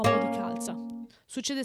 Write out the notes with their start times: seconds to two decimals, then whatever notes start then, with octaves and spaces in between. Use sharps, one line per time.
0.04 A#3 C#4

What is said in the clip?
a mo' di calza. Succede